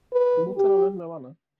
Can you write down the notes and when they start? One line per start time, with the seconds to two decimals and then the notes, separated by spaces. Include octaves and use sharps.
0.13 B4
0.57 G4